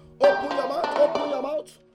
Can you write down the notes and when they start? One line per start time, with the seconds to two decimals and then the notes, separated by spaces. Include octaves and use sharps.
0.24 G4
0.51 F3
0.84 D4
0.96 E3
1.15 D5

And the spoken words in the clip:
Open your mouth, open your mouth.